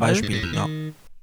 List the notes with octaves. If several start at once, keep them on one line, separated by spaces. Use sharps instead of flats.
G2
A2
E2
D#3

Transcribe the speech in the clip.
Beispiel, ja.